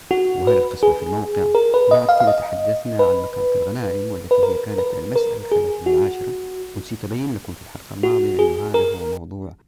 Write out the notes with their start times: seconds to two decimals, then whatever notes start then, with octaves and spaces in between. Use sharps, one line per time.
0.11 F#4
0.47 B4
0.83 G#4
1.55 A#4
1.74 B4
1.91 D#5
2.09 F5
2.20 F5
2.27 D#5
2.99 B4
4.31 B4
4.43 A#4
4.78 B4
5.16 A#4
5.52 G#4
5.86 F#4
8.03 F#4
8.39 G#4
8.74 A#4